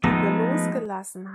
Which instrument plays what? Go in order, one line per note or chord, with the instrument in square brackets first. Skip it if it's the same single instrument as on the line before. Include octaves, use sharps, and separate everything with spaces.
[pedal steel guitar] F3 G#3 A3 B3 D#4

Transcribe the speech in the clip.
die wir losgelassen